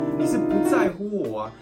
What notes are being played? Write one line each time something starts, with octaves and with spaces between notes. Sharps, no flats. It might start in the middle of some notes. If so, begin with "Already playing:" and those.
Already playing: C3 D#3 D4 E4
D#4 F4
D#4 F4
F#4
F4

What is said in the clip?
你是不在乎我啊？